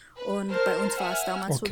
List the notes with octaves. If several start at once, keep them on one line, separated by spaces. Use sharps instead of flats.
B4
A#4 C5 A5 F6
E5 F#5 G#5 F6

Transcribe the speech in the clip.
Und bei uns war es damals Okay.